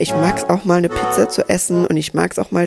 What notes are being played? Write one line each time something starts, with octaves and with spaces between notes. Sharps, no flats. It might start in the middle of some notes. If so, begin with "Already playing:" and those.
A2 F#3 A3 C#4
A2 F#3 B3 F#4 A4
B2 G#3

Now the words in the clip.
Ich mag es auch mal eine Pizza zu essen und ich mag es auch mal